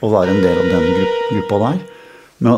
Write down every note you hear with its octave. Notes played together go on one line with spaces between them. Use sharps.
A#4 B4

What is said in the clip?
å være en del av den gruppa der. Men